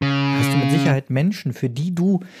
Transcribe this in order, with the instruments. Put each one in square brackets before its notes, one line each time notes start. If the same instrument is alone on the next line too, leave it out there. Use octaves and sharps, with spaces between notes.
[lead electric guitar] C#3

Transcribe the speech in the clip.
hast du mit Sicherheit Menschen, für die du